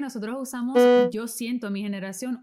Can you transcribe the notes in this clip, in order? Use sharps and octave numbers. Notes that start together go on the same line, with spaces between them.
B3